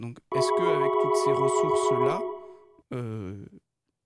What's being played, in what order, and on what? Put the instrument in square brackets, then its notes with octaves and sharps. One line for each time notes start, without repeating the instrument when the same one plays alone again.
[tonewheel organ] F#4 G#4 E5 B5 C#6